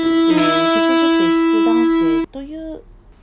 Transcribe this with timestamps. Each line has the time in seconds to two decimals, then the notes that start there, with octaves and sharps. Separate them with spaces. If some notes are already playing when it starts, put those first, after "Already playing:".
Already playing: E4
0.30 D#4
0.38 E4